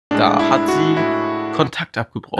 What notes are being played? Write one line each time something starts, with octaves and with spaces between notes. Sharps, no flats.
A2 G#3 D4
E4
F#4
A2 E4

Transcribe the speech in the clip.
Da hat sie Kontakt abgebrochen.